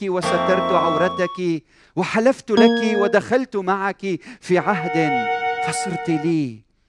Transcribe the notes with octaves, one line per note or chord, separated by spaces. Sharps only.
F2 A#3 C4 D#4 F4 E5 C#6
A#3 G#6
A#4 F#5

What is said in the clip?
وسترت عورتك وحلفت لك ودخلت معك في عهد فصرت لي.